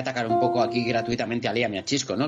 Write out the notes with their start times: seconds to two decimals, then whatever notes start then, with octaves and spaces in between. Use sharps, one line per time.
0.30 F4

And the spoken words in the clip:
atacar un poco aquí gratuitamente a Liam y a Chisco, ¿no?